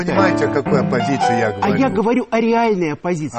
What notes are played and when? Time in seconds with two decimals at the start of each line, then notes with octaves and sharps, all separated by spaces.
0.15 A2 D4
0.66 G#1 E3 G3
1.00 F5
1.21 B4 F#5 G5
1.66 D#3 C4 C#7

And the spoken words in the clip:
Вы понимаете, это. о какой оппозиции я говорю? А я говорю о реальной оппозиции.